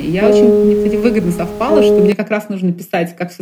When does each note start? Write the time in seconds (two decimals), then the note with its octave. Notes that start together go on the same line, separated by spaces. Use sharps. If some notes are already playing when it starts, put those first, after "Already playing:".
0.21 G#3
1.69 G#3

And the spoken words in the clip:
И я очень, мне, кстати, выгодно совпало, что мне как раз нужно писать, как все